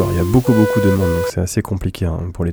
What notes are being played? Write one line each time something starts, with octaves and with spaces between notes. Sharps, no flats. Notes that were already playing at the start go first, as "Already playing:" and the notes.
Already playing: F4
B4
B4